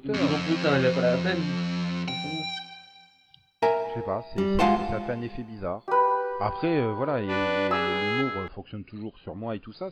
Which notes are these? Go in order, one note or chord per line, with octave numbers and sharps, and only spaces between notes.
F2
G5
A#4 E5 G#5 A#5
G3
G#3 F4 F5 F#5 A5 C6
G4 B4
D4 B4
G#4 E6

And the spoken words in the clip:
Ils ont trouvé que ça valait pas la peine. Je sais pas, c'est, c'est, ça fait un effet bizarre. Après, euh, voilà, l'humour euh, fonctionne toujours sur moi et tout ça.